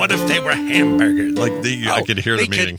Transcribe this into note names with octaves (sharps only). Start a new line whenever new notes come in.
D2 D3 F3 D4
C4
D4
D2 D3 F3
E2 E3 A#3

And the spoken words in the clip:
What if they were hamburgers? Like the, I Oh, could hear they the meeting.